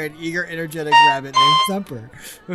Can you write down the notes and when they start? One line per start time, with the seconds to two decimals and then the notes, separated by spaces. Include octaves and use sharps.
0.92 A#5
1.35 C6